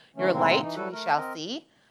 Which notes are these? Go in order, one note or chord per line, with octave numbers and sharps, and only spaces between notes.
D3 E3 F#3 A3 C#4
A2 C3 D#3 G#3 A#3 C4
E3 D#4
F#3 G3 E4 F#4 A4 B4
A3 A#4
C4 A#4 D#5